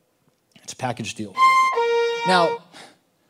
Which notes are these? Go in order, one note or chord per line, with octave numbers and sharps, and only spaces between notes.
C6
A#4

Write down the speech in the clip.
it's a package deal. Now,